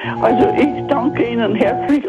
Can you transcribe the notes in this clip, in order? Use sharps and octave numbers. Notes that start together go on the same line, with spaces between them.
A#2
G#5
F3
F#5
A#2 G#5
F3 F#5
A#2
F3
A#2
F3
A#2
F3 F#5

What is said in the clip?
Also ich danke Ihnen herzlich.